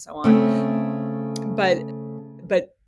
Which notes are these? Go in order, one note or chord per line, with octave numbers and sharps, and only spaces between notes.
C#3 A3 C4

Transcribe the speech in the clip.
so on. But but